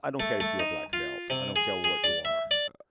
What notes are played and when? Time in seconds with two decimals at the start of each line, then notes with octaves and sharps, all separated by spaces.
0.20 A3
0.40 A3
0.59 D#4
0.93 F4
1.30 C3
1.56 G#4
1.84 G#4
2.04 D5
2.25 E5
2.51 D5